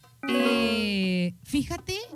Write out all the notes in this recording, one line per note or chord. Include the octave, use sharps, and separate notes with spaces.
C#4
F#4
C#5
A#3
A#4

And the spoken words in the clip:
eh, fíjate